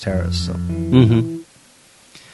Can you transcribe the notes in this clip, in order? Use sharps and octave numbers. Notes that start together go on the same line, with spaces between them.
F2
F2
E3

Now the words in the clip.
terrorists. So hmm